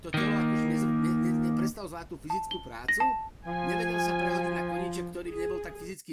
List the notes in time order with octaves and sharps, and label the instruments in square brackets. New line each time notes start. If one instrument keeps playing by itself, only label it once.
[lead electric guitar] D#3 A#3
[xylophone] A5
G7
A#6
A5
[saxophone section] F3 [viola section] G#5
[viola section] G#4